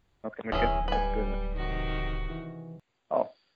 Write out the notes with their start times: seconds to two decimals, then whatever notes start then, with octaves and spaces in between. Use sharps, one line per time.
0.52 D1 E2 E3 C#4 G#4
0.88 G3 B4 G#5
1.54 C3 D#3 F#4
2.30 E3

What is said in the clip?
ganska mycket. Så att, eh, ja.